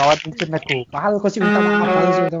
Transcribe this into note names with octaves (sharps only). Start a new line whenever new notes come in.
G#3
F#3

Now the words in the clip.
kawan mungkin aku. Pahal kau sih minta maaf, pahal sih minta